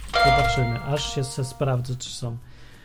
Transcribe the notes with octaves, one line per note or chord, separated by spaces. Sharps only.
A#3 F5